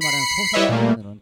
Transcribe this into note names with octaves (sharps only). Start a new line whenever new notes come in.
B5 C7 C#7
G3 E4 B4 C#5 D#5 E5
A#2 G3 A3 A#3